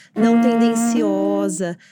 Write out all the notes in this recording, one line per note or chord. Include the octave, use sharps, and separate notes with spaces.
A#3
D#4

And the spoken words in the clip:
não tendenciosa,